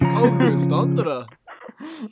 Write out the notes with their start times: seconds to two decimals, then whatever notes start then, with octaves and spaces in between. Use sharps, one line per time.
0.01 C#3 F3 C#4 A#5